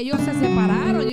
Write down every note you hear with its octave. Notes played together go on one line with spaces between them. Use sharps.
C#4
C#3 D4
C#3
F#4
F#3
D2
A3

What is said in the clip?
ellos se separaron. Yo